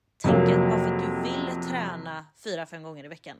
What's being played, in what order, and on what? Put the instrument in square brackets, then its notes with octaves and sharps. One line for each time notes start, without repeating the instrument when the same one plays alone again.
[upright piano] F2 C3 F#3 A#3